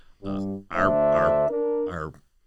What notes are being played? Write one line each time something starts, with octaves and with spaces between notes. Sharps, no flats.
G2 G3
D2 A3 D4 C5 E5
D4 A#4